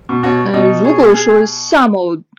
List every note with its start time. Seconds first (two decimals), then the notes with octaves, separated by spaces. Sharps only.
0.09 B2
0.23 B2 F#4 C#5
0.53 B2 D#4
0.84 G#4 C#5
1.14 G#4